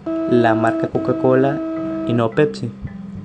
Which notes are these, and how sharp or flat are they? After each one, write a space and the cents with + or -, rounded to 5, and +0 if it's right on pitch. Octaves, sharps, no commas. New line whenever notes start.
E4 -20
E4 -35